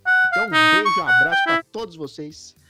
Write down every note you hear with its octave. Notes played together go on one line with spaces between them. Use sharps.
F#5
F5
D#4
C#6
F#5
G5
E4